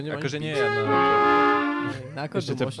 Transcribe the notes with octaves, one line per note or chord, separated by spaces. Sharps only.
G#4
F3 C#4 G#4
D4 F4